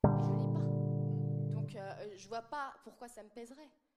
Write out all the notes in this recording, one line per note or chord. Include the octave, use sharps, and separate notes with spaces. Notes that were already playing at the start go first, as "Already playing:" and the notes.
A#2 D3 G3